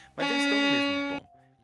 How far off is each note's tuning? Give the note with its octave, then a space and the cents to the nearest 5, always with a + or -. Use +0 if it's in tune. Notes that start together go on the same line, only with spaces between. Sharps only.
C#4 +30